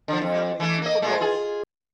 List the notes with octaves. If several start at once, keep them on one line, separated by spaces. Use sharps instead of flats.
D3 F3
F2
E3 A3
A#3 D#5
A#2 G#3 A3
F4 G#4